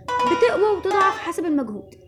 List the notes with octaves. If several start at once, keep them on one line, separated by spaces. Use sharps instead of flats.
B4
B4
A#4
G#4
A4